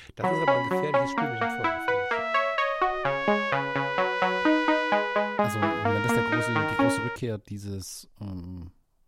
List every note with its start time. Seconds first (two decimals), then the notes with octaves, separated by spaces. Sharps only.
0.24 F#3 B5
0.48 C#4
0.70 F#3 B5
0.94 C#4
1.18 A#3 F#5
1.41 A#3
1.64 E4
1.88 B4
2.11 A#3 E5
2.34 C#5
2.57 C#5 D#5
2.81 F#4
3.04 C#3 C#5
3.28 G#3
3.52 C#3 B4
3.75 C#3
3.98 F#3
4.22 F#3
4.45 D#4
4.68 D#4
4.92 G#3
5.16 G#3
5.38 G#3 G#4
5.62 E3
5.85 A#3 A#4
6.09 A#3
6.32 D#4
6.55 D#3
6.79 C#4